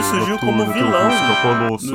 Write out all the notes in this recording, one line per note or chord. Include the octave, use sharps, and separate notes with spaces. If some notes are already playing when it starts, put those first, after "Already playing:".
Already playing: G3 D4 F4
G5
G3 C4 E4 G4 E5
G5